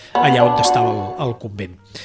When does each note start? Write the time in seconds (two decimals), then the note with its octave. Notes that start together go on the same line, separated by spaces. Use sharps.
0.15 B3
0.40 D4
0.65 F#4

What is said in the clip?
allà on estava el, el convent.